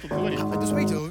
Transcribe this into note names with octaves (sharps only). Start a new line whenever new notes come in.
G#1
G#2
G#2
G#1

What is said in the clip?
тут говорить? А, да смотрите,